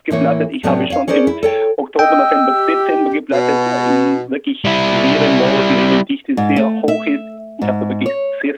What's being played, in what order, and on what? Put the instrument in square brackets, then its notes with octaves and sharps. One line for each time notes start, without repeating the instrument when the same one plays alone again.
[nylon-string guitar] A2 E3 A#3 C#5
A2 C3 F#3 B3 C4 D4
C#5 F5
C#4 G#4 A#4 C5 D5
E4
A4 C#5 G5
[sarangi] D#5 [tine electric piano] G5 [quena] E6
[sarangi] G4
[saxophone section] B2
[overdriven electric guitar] G3 E4
[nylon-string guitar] G#2
A3
E5
G#2
C#5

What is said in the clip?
geblattet. Ich habe schon im Oktober, November, Dezember geblattet. In wirklich Viren, wo die Rehwilddichte sehr hoch ist. Ich habe da wirklich sehr,